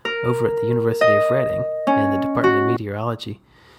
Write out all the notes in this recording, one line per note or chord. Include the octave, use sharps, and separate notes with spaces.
A#4
D#5
C#4
F#4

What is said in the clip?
over at the University of Reading in the Department of Meteorology.